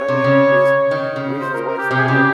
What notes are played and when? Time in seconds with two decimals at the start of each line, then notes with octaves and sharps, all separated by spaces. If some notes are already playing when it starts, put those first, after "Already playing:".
Already playing: C#5
0.08 C3
0.24 C#3
0.91 D#3
1.16 C#3
1.41 C5
1.54 A#4
1.67 A#4
1.79 G4
1.91 C3 G4
2.00 G#4
2.08 C#3 G4